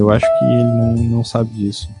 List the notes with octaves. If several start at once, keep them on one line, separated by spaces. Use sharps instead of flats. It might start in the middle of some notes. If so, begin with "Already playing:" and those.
E5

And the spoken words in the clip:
Eu acho que ele não, não sabe disso.